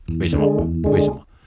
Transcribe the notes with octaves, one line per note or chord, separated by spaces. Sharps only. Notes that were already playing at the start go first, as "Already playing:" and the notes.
E2
D3 G#3
E2
D3 G#3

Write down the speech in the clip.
为什么？为什么？